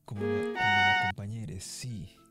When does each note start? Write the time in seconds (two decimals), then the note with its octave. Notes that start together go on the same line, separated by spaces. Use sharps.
0.18 A#3 G#4
0.58 F#5 A#5